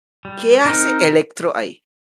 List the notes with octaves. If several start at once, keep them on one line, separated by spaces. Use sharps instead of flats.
G3
C4 D#4 A#4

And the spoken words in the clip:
¿Qué hace Electro ahí?